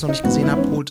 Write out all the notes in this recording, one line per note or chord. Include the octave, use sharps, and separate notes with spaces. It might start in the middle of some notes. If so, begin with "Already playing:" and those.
D#4
G#1 G#2 E3 B3 F#4
E4
C#4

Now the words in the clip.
noch nicht gesehen habt, holt